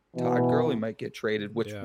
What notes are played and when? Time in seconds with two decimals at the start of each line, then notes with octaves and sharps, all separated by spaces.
0.15 B2 E3